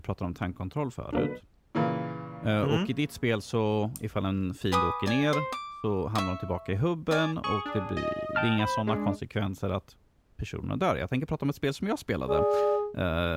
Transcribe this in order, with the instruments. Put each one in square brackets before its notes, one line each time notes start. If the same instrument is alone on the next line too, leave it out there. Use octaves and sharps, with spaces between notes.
[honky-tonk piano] B2 F#3 B4 [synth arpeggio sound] D3 A#3 D4
[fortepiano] A#2 C#3 E3 A#4
[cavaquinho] B4 G#5 D6 D#6
D5 G#5
C5
D6
E5 C#6
D5 G#5
[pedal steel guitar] G#4 [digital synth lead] C#6
[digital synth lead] D4
D#5
[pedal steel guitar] G5 A5 F6
C5 B5
[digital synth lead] G#3 [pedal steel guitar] D4
[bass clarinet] G#4 [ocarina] D5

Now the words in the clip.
pratade om tankkontroll förut. Eh, mm. Och i ditt spel så, ifall en fiend åker ner, så hamnar de tillbaka i hubben och det, blir, det är inga sådana konsekvenser att personerna dör. Jag tänker prata om ett spel som jag spelade uh,